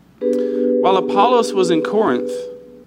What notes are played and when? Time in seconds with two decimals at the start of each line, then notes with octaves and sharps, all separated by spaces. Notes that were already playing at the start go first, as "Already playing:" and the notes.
0.21 B3 D4 G4 G#4 B4